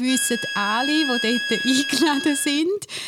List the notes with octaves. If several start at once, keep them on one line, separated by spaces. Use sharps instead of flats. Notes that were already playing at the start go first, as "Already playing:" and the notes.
G#6 E7